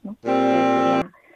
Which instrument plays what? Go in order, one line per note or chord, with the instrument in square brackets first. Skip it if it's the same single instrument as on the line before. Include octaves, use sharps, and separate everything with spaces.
[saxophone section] A#2 G3 C4